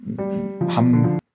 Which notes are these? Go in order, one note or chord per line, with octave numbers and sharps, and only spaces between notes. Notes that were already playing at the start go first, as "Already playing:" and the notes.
G3
F3
D3
F3